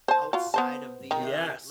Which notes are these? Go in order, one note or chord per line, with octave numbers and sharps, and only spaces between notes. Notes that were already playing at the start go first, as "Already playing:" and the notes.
C5 A5
F4 F#4
B3 C5 A5
D#3